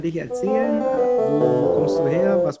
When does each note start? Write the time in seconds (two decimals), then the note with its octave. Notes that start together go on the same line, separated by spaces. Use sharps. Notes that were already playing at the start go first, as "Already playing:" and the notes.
0.30 B3
0.47 C4
0.63 D4
0.80 C4
0.97 B3
1.18 A3
1.40 B2
1.62 F2
1.74 A2
1.79 G2
1.95 E3
2.12 C3
2.28 F3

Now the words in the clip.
dich erzählen? Äh, wo, wo kommst du her? Was